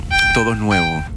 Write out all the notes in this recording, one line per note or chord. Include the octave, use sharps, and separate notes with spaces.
G5
G5